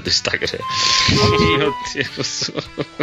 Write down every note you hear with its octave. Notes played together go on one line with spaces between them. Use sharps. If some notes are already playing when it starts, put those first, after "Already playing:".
C6
G#4 C6
B5